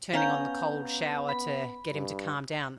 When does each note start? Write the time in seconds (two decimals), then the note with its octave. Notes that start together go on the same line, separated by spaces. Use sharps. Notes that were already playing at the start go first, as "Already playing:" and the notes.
0.13 B3 C#4 F5 A#5 G6
1.29 B5
1.92 G2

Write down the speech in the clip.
turning on the cold shower to get him to calm down?